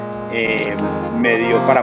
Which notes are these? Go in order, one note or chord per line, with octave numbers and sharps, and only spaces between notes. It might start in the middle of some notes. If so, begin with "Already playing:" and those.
Already playing: A#2 G#3
F2 D#3 G#3
D#4
F4
C3 F3 A#3 G4
G#4
A#4
C5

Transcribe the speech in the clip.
eh, me dio para